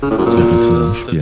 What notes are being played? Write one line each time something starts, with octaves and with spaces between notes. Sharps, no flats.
C#3
A2
F#2
A#2